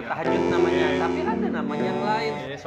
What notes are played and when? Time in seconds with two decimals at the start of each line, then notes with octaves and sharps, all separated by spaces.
0.25 F2 C3 E3 A4
0.55 F4 F#4
1.27 G3 A#3
1.65 D3
1.80 B2